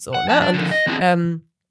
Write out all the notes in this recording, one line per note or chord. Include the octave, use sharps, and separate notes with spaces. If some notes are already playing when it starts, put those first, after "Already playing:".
F#5
F2 A5
D4
D3 D#3 F3
D#5
D#3 C4 D4 E4 G#4